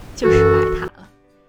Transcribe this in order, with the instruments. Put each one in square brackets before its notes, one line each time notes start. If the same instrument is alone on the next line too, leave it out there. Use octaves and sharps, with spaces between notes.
[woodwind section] F#2 E3 F#4 A4